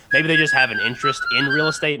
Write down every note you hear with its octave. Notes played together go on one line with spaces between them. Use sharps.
G#6
G#6
G#6
G6
G6
F#6
E6
F#6
F6
G#6
G6
F#6
F6